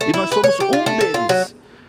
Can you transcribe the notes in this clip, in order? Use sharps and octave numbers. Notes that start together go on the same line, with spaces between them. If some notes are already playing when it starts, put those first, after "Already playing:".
A3
E4
B4
C#5
G4
F4
A3
A4
F4
F#3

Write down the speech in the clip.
e nós somos um deles.